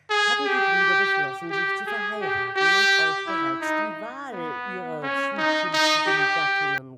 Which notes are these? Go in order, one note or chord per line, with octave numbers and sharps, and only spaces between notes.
G#4
G4
G4
G#4
G4
G4
E4
D#4
B3
C#4
D#4
D#4
G4